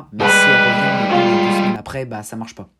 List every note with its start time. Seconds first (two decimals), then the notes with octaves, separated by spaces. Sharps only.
0.20 G3 G#3 B4
1.09 F4